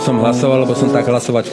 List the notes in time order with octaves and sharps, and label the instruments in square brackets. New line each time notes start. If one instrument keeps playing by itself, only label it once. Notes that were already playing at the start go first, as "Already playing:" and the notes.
Already playing: [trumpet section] G3 C4 E4 A4
[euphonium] B2
[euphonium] C3 [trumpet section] G#3 C#4 F#4 B4 D#5
[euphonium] C#3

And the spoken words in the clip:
som hlasoval, lebo som tak hlasovať